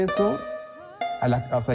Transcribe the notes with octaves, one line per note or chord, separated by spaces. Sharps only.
D5
D#5
F5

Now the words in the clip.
eso, a la, o sea,